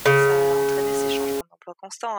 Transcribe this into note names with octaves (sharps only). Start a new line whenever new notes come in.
C#3